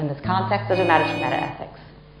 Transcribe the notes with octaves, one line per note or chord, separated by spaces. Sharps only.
A2
E3 D4 F#5 D#6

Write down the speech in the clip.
in this context. Those are matters for metaethics.